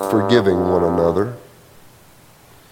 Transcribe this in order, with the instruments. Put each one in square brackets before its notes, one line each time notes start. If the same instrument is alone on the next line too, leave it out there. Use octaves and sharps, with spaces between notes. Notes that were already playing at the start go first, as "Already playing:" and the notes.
Already playing: [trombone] G2
G2